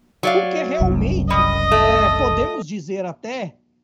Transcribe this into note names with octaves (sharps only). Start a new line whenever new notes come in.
F#3 D5 F5
F#1 C2 F#2
G3 D#5 D#6
A3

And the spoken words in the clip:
Porque realmente é, podemos dizer até